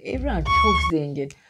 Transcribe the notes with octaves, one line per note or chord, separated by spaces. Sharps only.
A#1
D2 C#6